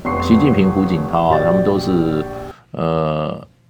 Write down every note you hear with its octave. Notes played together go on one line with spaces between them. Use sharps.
F1 B3 C6 C#6 C7
A#1 F#4 G4 D5 A6